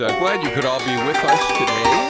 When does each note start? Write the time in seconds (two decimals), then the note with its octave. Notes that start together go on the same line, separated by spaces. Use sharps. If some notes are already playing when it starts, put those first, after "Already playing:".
0.09 F#4
0.27 A#4
0.45 F#4
0.62 D5
0.79 F#4
0.88 G5
0.97 A#4
1.14 G4 G5
1.28 B4 G#5
1.41 D6
1.49 G4
1.55 C#6
1.67 D5 C6
1.84 G4 A#5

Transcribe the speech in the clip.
Uh, glad you could all be with us today